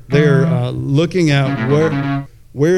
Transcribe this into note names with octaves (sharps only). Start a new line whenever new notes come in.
E3
C#3
A2
G#2
G#2
C#3
C#3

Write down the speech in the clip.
they are uh, looking at where, where